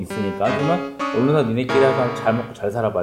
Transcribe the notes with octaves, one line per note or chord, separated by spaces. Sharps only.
G3
G2 G#3 D#5 E5
C#4 G#4
C#4 D4 C#6 D#6
A2 C#3 E4 A#4 G#5